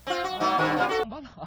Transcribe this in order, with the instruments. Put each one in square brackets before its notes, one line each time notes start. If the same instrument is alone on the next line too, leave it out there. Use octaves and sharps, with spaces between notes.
[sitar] C4 F4
F#4
B2 F#3 D#4
G2 B2 D#3
C3 G3 F4
F#4 A4